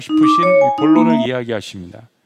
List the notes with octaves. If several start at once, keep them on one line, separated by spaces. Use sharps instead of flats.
D#4
D6
C#5
G#5
D#4
A#3
E5